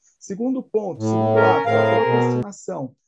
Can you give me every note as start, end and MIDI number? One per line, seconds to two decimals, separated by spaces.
0.98 1.50 45
1.35 1.61 61
1.35 1.61 70
1.66 1.96 45
1.66 2.32 60
1.66 2.32 68
1.66 2.32 70
1.66 1.96 77
2.06 2.40 47